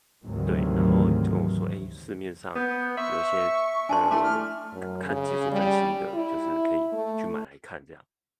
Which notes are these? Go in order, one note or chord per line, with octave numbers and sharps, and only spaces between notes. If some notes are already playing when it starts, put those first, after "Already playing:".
D2 G#2 C3 D#3 E3 F#3
B3 G6
E5 C6 C#6
D4 G#5 A5 C6
A3 E4 A5 C6 D6
F6
F#2
C#3
G3
E4
A3